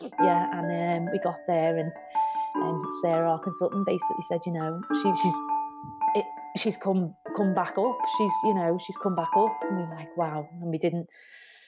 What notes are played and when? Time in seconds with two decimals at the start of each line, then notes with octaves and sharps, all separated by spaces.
0.12 F#5
0.18 D4 B4 A5
0.34 A5
0.48 F#5
0.63 D5
0.78 F#5
0.93 F#5
1.07 D5
1.22 E5
1.52 E5
1.66 D5
1.81 E5
1.96 F#5
2.15 A5
2.35 A5
2.54 D4 F#4 A4 B5
2.84 D6
3.13 E6
3.43 D6
3.72 D6
4.02 A5
4.61 E6
4.83 E6
4.90 D4 A4 D6
5.05 A5
5.20 A5
5.34 D6
5.49 A5
6.01 A5
6.08 F#5
6.37 F#5
6.67 F#5
7.26 E4 A4 E5
7.41 D5
7.55 E5
7.70 F#5
7.84 B5
8.00 A5
8.14 B5
8.29 A5
8.44 A5
8.96 D6
9.02 E6
9.18 B5
9.32 A5
9.47 F#5
9.62 E4 B4 E5
9.91 E5
10.20 F#5